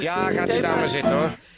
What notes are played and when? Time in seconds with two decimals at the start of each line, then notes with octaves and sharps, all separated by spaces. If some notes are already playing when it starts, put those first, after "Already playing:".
0.16 F#1 G#3
0.69 F4 A#4 F5
1.03 D2 A#2 F3 E5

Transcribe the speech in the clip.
Ja, Ik gaat u daar maar zitten hoor.